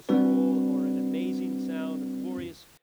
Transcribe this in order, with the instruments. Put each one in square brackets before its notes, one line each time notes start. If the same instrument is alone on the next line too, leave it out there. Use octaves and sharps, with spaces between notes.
[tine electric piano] G3 C4 D4 F#4 B4